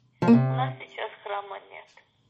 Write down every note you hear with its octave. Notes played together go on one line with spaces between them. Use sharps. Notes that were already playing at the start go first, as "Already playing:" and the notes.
F3
A#3
C3